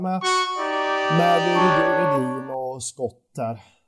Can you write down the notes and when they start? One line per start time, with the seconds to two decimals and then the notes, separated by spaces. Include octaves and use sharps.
0.23 F#4 C#6
0.59 D#4 G4 D5
1.55 D4 C#5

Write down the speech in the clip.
med med Rudin och Scott här.